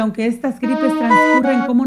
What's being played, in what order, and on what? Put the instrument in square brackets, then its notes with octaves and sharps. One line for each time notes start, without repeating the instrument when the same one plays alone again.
[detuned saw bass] D#4
[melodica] B4 B5
[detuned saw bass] C#4 [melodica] F#5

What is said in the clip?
aunque estas gripes transcurren como